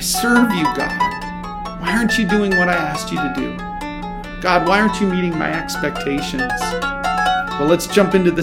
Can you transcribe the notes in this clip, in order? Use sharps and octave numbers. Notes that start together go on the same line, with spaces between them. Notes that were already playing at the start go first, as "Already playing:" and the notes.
F#4 A4
C#4 B5
B5
F#4 A4
B5
D4 A5
A5
G#4 B5
A5
D4 A5
G#4 C#6
A3 C#6
F4 G#4 B5
A3 A5
F4 G#4 G#5
A3 A5
C#4 F#4
A3 C#6
C#4 F#4
D4
G#4
D4
G#4
D4
F#4 A4
D4 B5
F#4 A4
C#4
F4 A4
C#4 A5
F4 A4 F#5
B3 F5
F4 A4 F#5
B3 A5
G#5
F4 A4 F#5
B4
C#4 C#5
F#4 A4 F5
G#5
C#4 F#5
F#4 A4
D4
F#4 A4
D4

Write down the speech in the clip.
serve you, God. Why aren't you doing what I asked you to do? God, why aren't you meeting my expectations? Well, let's jump into the